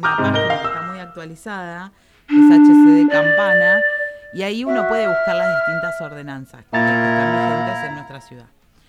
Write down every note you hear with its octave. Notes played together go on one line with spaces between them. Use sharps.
A#5 D6 D#6 F6 G6
G#2 C3
A#4 D#5 A#6 G7
F5
E6
D4
D5
F#4 E5
F6
A#2 E4 E5 F5 A#5 A6